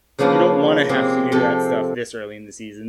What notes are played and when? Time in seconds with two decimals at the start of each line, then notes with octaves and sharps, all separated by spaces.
0.19 C#3 F3 A#3 B3 D4
0.89 C3 G#3 A#3 C4 G#4
1.32 C3 F3 A4 C6